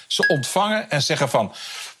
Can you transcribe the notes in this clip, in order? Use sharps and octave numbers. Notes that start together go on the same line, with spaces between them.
G#6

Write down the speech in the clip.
Ze ontvangen en zeggen van...